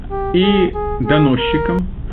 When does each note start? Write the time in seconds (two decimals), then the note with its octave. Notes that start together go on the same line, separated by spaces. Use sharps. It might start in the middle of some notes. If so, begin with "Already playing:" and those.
0.11 G4
0.42 G#4
0.75 G#4
1.06 G#4
1.37 A#4